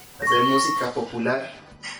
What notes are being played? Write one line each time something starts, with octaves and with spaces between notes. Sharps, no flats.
C#6 A#6 G7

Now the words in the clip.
a hacer música popular,